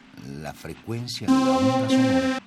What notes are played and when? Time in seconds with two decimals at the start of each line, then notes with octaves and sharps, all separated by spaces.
1.28 C4
1.90 C4